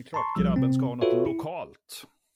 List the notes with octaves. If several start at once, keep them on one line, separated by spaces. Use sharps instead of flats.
A5 A#5 C6 C#6
B1 F3 G3 E6
C3 C4
F4 F#4 A4 B4 C#5 E5
E4